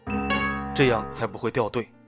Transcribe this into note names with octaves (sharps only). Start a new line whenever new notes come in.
C#2 E7
C#5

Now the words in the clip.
这样才不会掉队，